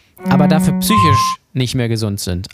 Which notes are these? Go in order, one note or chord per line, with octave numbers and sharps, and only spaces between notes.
F#3
C6